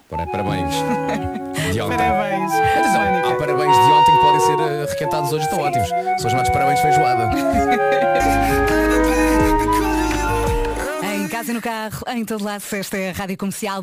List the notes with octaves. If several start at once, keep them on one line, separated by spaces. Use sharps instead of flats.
A5
F#4 G#5
C#4
B4
C#4
F#4
C#4
A4
E4
F#5
C#5
E4 G5
G#5
A4 G5
E4
B4
F#4
F#4
B4 A#5
B4
F#4
A#4
F4
C#5
F4 A5
A#4
G5
F4
F#5
B4 F5
F5
F#4
F#5
F#4
F#5
B4
B4
F#4
F4
C#4
E5
G#4 F5
F#5
C#5 G5
F4
C#4
G#4
D#4
B4
G5
D#4 G#5
A5
G#4
A#5
D#4
B5
F#4 A5
D4
A#4
D4
F#4
D4